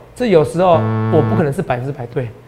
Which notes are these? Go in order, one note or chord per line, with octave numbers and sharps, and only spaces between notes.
A2